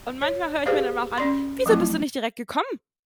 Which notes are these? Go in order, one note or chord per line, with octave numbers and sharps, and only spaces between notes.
C#5
G4 G#4 B4 C5 D5 F5
C#4 D5 C6
F3 F#3 A3 C4 E4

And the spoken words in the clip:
Und manchmal höre ich mir dann auch an, wieso bist du nicht direkt gekommen?